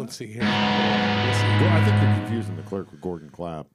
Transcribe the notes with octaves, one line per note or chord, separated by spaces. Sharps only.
G#2 B3